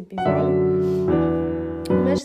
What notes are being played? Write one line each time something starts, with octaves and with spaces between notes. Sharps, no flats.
F#5
F#2 D3 F#3 D4 E5
E2 E3 D4
F#2 F#3 D4 B4